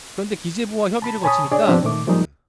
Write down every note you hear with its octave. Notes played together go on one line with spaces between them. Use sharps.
A5 B5
C#5 G#5 A5 B5 C#6 D#6
D4 G#4 C#5 D5
F3 B3 C4 D4 G4
A#2 D#3 A3 D6
F3 G3 G#3 A#3 D#4